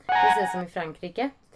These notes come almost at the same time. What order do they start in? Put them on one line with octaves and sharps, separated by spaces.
F#5 G#5 A#5